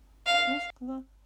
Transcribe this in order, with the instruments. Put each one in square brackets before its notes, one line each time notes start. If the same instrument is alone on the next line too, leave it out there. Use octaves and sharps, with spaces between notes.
[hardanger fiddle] F5